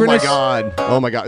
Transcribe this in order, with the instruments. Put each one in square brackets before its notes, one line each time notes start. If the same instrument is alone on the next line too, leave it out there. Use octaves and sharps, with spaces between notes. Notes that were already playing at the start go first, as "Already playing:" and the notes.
[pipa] C#3 G#3 C#4 [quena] C#5
[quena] D5
C#5
[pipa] B2 G#3 C#4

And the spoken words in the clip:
Oh my god. Oh my god.